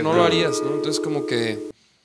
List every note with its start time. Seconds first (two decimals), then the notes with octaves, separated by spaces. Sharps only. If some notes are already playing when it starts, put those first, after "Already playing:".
0.16 D#4 F4 G#4 A4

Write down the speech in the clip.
Lo, no lo harías, ¿no? Entonces como que,